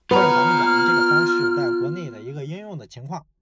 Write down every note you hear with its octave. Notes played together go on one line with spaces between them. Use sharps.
B3 F4 C#5 A#5 F6